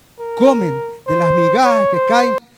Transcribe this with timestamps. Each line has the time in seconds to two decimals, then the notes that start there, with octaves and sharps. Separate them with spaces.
0.20 A#4
1.06 C5
1.65 C#5
1.94 C5